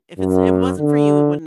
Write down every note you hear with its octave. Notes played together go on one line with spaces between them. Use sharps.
F#2
D3